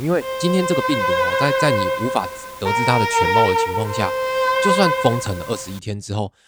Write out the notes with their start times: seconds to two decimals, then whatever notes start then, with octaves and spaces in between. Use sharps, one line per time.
0.23 C5
2.66 A#4
3.87 C5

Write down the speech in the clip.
因为今天这个病毒哦，在在你无法得知它的全貌的情况下，就算封城了二十一天之后，